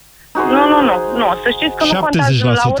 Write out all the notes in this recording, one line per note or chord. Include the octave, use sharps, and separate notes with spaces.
D#4 F#4 G#4 C5